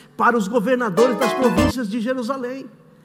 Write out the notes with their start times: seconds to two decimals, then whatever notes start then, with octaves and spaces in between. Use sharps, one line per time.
0.97 D#4 G#4 D5
1.21 F#4 E5 G#5 C6
1.42 A#3 B4 A5
1.57 A1 F2 D#4 D5 C6 E7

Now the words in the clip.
para os governadores das províncias de Jerusalém.